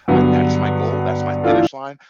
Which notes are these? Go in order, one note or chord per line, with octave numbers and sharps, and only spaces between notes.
G2 D3 F#3 B3
E3 A3 D4 F4 A4